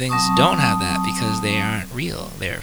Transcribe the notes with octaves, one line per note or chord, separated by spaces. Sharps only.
F#3 C4 A5 C#6 D#6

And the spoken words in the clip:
things don't have that because they aren't real. They're